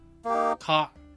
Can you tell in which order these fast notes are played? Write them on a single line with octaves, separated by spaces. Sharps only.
A#3 G4 D#4